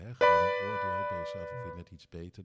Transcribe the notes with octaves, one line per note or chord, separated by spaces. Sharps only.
B4 D5 B5